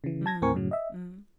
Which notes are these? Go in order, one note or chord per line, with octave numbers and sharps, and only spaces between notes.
C#3 E3
A5 G#6 A#6
D#2 A2 C4 A#4 G#5 C#6
F#2 A2 C#3 F#3
D#5 E5